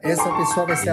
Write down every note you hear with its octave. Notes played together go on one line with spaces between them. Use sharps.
D#4 A4 B4
G5 G#5 A#5 C6 D6 C7
A5 C6 C#6
G6
F#5 E6 G6 C7 C#7